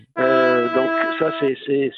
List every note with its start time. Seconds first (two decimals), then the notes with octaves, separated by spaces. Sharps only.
0.17 E4
0.73 E4